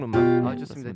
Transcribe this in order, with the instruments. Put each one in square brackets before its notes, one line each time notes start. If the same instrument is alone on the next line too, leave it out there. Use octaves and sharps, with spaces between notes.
[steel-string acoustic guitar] B2 F4 G4